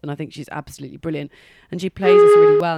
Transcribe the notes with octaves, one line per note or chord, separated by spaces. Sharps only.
G#4